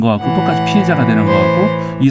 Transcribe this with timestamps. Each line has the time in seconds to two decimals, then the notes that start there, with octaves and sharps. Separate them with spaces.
0.18 A2 E3 F#5
1.27 C5